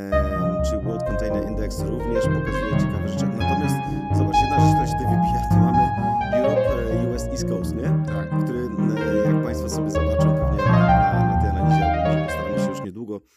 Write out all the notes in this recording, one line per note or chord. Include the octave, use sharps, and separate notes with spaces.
C#2 D#5
C3 F3
C#2
C3 F3
G1 C5
F2 D#3 G3
G1
F2 D#3 G3
G1 A#4
C5
F2 C3 D#3 G3
C5
G1 C#5
C5
C#5
F2 C3 D#3 G3
F2
C#3 G3
F2 G#5
C#3 G3
G#1
G2 D#3
G#1 G#5
G2 D#3
A#1
G#2 F3
A#1
G#2 F3
C2 G#5
A#2 G3
C2 G5
D#5
A#2 G3 C#5
C5
A#1 C#5
A#2 F3
A#1
A#2 F3
D#2
D#3 G3
D#2 C5
D#3 G3
D#2
D#3 G3
A#4
D#2 C5
D#3 G3
D#2
D#3 G3
D#2 C#5
D#3 G3
C2
C5
A#2 F3 C#5 D#5
F5
C2 G5
A#2 F3
D#2
D#3 G3
G5
D#2 F5
D#5
D#3 G3 C#5
C#5
D#2 C5
C#3 G3